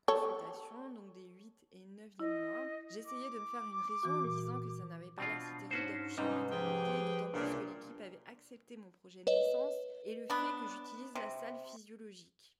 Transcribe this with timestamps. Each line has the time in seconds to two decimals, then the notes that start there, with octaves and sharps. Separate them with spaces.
0.08 A4 C#5
2.19 E4 D#5
3.05 D6
4.03 E3 F#4
4.24 A#2
5.18 B2 C4 D4 F4
5.71 G#2 C#4 F#4 C5
6.18 G#2 C3 G3 C#4 D#4 B4
6.51 F3 G4 G#4 G5
7.34 C2 A#2 C#3 D4
9.27 B4 C#5 D#5
10.30 B3 D4
11.15 C3